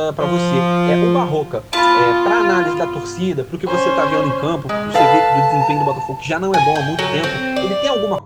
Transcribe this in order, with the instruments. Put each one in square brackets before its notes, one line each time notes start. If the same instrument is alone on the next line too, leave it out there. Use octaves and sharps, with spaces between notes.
[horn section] F3
[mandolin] B3 A5 [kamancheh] F4
[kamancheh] C#4 C5
[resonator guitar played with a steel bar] G#3
[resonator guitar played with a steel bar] A4 B4 F5 [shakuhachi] A5
[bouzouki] G#5
G5
F#3
C4
D5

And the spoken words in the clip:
para você: é o Barroca, é, para análise da torcida, para o que você está vendo em campo, porque você vê que do desempenho do Botafogo que já não é bom há muito tempo, ele tem alguma